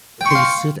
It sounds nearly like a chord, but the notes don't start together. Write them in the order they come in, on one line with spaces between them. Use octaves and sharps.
G5 C#6 C6 F5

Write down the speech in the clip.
registriert